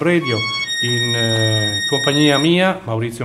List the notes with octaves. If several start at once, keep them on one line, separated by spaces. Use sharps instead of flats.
C#6
A#6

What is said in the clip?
Radio in eh, compagnia mia, Maurizio